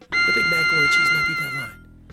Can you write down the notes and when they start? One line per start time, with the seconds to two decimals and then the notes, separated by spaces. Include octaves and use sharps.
0.14 F6 C7